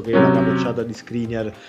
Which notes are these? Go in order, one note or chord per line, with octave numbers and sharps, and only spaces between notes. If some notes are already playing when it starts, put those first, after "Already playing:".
C3 F#3 C#4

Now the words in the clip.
che la capocciata di Skriniar